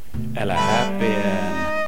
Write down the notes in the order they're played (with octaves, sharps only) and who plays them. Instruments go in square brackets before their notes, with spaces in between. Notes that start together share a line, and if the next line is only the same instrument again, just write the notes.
[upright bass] D2 B2
[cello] G3 [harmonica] A3 B4 B5
[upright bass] G#3 [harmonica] D#4
[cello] D#5